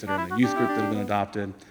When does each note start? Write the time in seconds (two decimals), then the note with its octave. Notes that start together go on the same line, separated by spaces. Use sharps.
0.08 D4
0.18 E4
0.31 F#4
0.43 D4 G4
0.56 E4
0.69 D4
0.82 D4
0.94 B3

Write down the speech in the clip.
that are in the youth group that have been adopted.